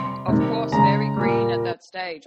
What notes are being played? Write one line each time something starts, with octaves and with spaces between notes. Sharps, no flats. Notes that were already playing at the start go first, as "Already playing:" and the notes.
Already playing: C3 G3 C6
C3 D#3 G3
C#3 G#3 A#5
A#2 G3